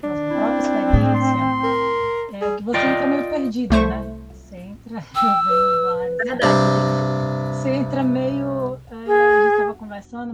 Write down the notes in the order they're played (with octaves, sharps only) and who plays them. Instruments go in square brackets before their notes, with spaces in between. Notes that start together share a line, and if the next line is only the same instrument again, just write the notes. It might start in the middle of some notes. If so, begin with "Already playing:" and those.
[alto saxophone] D4
[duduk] C4 [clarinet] E4
[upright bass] A2 [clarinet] G#4
[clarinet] C6
[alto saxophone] A#4
[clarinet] G3 [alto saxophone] G#4
[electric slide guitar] F4 D5 D#5 G5
[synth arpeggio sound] C2 A3 C5 C#6
[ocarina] G5 [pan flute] E6
[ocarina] B4
[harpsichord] G2 C3
[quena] G#4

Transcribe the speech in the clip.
pela própria experiência, é que você entra meio perdida, né? Você entra, eu venho vários. Verdade, Você entra meio. É, a gente estava conversando,